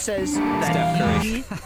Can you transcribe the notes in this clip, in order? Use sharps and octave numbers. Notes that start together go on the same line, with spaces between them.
C#4 D4
G3 A3 A#3
E3 F5
E2 E3 F3 G3 G#3 G4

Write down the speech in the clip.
says that Steph he Curry.